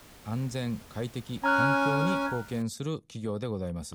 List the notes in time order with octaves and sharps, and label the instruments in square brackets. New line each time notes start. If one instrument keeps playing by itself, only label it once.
[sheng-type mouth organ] C#4 G#5 [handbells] A#5 F6 F#6